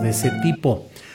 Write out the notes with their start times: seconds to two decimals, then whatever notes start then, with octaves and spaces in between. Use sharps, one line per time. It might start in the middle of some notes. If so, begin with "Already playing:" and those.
Already playing: A2 F3 A3 F5
0.23 F#5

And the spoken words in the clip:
de ese tipo,